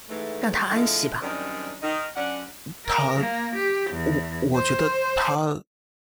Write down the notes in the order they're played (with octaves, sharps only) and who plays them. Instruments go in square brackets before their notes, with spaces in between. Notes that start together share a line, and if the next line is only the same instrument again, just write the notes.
[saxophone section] G#2 E3 A3
D3 F3 G#3 A3 E4
F#2 D#3 G3 C4 D4
D#3 D#4
F#2 C#4 D4 F#5
[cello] A#4
A#3
G4
E2
C5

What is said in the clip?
让他安息吧。他，我我觉得他